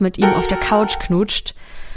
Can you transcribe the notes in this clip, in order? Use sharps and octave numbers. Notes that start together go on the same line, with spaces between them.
F#4 A4 A#4 F#5 G5